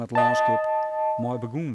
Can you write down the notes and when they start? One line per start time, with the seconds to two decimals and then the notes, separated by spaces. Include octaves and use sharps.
0.15 D#5 A5